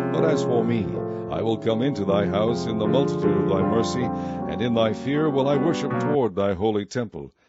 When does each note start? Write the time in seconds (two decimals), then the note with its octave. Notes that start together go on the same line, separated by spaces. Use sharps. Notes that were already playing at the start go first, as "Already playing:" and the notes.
Already playing: C3 F3 G#3 C#4
0.17 C3 F3 G#3 C#4
0.55 A2 F3 A3
0.93 A2 F3 A3
1.32 D#3 G#3 C#4 E4
1.69 D#3 G#3 C#4 E4
2.08 F2 C3 F3 G#3
2.46 F2 C3 F3 G#3
2.85 D3 F3 G#3
3.22 D3 F3 G#3
3.60 F2 D3 G3 C4 F4
3.99 F2 D3 G3 C4 F4
4.37 G3 A#3 C#4 F#4
4.75 G3 A#3 C#4 F#4
5.14 G3 B3 D4 F#4
5.53 G3 B3 D4 F#4
5.90 B2 F#3 A#3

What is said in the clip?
But as for me, I will come into thy house in the multitude of thy mercy, and in thy fear will I worship toward thy holy temple.